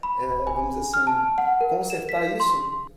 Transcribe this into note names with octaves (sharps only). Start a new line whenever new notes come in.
B5
G#5
F6
A5
F#5
A#4
E7
B6
C6